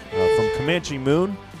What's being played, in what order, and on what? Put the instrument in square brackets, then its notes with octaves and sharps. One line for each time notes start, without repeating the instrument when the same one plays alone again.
[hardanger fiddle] A4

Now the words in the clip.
uh, from Comanche Moon.